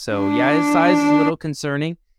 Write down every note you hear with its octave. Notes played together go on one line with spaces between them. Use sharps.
D4